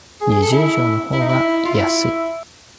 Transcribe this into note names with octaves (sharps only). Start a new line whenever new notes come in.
G#4
G#4
A4
E4
E4
D#4
E4
F4
E4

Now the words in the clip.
20錠の方が安い。